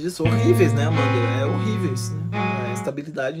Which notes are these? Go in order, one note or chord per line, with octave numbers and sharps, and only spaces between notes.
A2 A#3
C4 C#4 B4
F#3
F#3 G#3